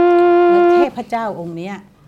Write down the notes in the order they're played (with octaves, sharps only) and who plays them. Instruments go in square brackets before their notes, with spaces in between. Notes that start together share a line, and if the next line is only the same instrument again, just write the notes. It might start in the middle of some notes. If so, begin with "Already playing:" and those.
Already playing: [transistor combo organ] F4